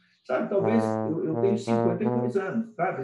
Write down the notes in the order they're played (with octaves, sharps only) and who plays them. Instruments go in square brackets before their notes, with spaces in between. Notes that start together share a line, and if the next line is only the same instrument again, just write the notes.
[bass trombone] A2
A#2
A#2
B2